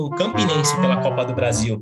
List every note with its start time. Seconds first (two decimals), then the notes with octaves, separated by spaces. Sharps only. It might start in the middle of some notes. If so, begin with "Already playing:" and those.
0.12 F4
0.33 G#2
0.47 D#3
0.63 D3
0.77 F#3
0.96 C3
1.08 B2
1.36 G2
1.53 D2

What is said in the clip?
o Campinense pela Copa do Brasil,